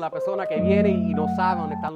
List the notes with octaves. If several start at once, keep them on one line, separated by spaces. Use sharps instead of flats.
C5
D#5
F#2 F#3 A3 D#5
E5
F#5
G5
A5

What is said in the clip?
la persona que viene y no sabe dónde están